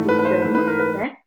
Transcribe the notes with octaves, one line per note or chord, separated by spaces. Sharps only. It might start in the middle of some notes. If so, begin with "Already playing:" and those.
Already playing: G#2 E3 A3
B4
B4
C5
G#2 E3 A3 B4
B4
A#4
B4